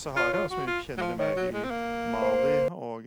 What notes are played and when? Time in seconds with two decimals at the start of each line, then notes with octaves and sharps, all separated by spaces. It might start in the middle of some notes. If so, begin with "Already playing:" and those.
0.15 F4 C#5
0.33 F4
0.50 F#4
0.67 F4
0.98 F#3
1.02 F3
1.19 D#3 C#5
1.36 F#3
1.53 G#3
1.64 C4
1.71 A#3
2.22 C5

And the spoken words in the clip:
Sahara, som vi kjenner det mer i Mali og